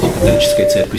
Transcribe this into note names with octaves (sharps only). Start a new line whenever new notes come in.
C5
D5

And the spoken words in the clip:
католической церкви